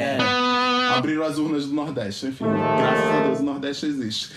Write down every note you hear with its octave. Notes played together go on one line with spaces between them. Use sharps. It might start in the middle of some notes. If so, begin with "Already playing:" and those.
B3
D#2 D#3 F3 G#3 A3